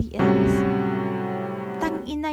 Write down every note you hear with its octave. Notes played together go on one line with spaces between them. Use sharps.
A2 C3 F#3 G3 C#4 F#4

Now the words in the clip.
DMs. Tang ina